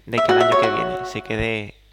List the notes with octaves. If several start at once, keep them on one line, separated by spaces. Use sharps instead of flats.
E5
F#4
E5
C#5
F#4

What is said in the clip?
de que al año que viene se quede